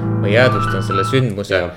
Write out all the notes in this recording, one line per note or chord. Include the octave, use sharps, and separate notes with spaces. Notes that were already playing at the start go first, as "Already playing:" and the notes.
Already playing: A1 A2 E3 G3 B3
D6
E6
F#6
E6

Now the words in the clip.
ma jäädvustan selle sündmuse